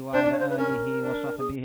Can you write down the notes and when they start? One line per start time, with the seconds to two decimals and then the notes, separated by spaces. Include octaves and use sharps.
0.13 D4 C5
0.22 D5
0.31 C#5
0.39 C5
0.49 B4
0.58 C#4 A#4
1.03 D4
1.38 G#4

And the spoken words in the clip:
وعلى آله وصحبه